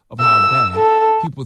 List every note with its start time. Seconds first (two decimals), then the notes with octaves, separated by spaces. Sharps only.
0.21 E6
0.76 A4